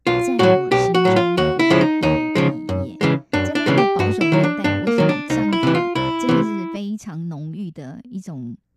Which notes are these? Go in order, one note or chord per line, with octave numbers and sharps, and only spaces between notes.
B1 F4
A2 F#3 F#4
B1 G4
F#4
A2 F#3
F4
D#2 F#4
E4
C#3 F3 G#3
D#4
D#2 D#4
C#3 F3 G#3
F#2
C#3 E3 G#3
F#2 D4
D4
C#3 E3 G#3
G4
G2 F#4
E4
D#3 F#3
D4
G2 D4
A#3
D#3 F#3
D4
C2 D#4
E4
C3 E3
F4
C2 E4
C3 E3